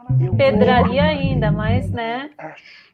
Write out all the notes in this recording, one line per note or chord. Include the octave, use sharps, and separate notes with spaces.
C3 C4
A2 A3
G2 G3
G3
F2 F3
F2 F3
A1 G2 D3 D#3
D#3
G2 G3